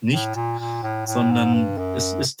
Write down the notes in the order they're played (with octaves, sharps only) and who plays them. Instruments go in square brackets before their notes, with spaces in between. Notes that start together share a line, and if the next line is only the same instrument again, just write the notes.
[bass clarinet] A2
A#2
A#2
A2
A2
G#2
G2
F#2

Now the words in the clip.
nicht sondern es ist